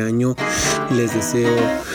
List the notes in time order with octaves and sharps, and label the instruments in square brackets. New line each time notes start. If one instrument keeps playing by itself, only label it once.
[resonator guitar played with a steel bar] F#3 G#3 A#3 D#4 G#4 G#5
D3 F3 A3 B3 E4 G4
C#5
E3 B3 D#4
D#4 F#4 A#4 C5 C#5
G#3 C4 D#4 F4 C#5